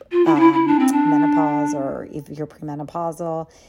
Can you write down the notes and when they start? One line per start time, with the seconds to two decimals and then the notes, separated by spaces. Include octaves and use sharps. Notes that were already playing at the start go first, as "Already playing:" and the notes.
0.12 F4
0.26 E4
0.35 D4
0.40 E4
0.53 E4
0.68 D4
0.79 C4
0.92 D4